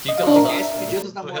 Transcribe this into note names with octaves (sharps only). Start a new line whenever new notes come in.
D#5
F5
D4
A#4
E5